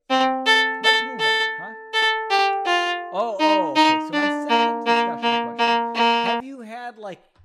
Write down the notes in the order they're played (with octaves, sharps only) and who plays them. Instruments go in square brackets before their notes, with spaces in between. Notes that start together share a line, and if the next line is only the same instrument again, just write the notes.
[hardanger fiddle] C4
A4
A4
A4
A4
G4
F4
D#4
D#4
D4
A#3
A#3
A#3
A#3
A#3